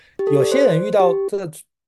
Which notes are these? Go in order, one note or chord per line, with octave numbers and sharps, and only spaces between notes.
G4
A4
D5
C5
G4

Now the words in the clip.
有些人遇到这个